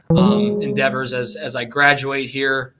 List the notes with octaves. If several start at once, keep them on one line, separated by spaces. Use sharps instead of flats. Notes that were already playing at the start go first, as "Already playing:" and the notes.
E3
F#3
G#3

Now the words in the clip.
um, endeavors as as I graduate here.